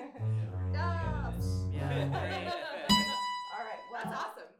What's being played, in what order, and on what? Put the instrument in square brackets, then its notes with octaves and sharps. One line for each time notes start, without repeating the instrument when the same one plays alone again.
[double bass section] A2
F#2
A#1
F#2
C#3
F#2
[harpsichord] B5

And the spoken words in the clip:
Never gonna hear the end of this. great. Thanks. All right, well, that's awesome.